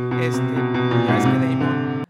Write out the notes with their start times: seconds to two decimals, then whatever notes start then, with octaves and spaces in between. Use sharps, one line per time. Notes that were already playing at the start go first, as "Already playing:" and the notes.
Already playing: B2
0.11 B2
0.34 C3
0.56 B2
0.74 B2
0.91 A#2
1.08 G#2
1.25 C3
1.60 D3